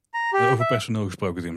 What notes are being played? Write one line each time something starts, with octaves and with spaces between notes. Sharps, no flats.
A#5
G4
E5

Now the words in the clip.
over personeel gesproken, Tim.